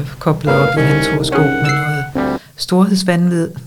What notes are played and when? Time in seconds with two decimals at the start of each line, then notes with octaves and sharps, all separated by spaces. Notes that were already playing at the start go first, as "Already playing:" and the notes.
0.47 G1 A#2 A3 A#4 B4 F5
0.77 C2 C#4 D#4 A#4
1.32 C#4 G#4 F#5
1.65 E6 C7
2.16 D2 G3 C4